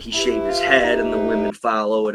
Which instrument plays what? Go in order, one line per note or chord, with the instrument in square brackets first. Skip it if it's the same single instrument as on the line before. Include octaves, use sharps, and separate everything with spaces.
[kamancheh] E4 [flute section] G4 B4 E5
[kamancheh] F4
D#4